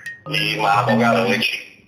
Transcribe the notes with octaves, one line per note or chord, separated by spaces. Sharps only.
A#6
D#3
G#6
A5
B2
A#3
F6
A3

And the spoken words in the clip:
e nada garante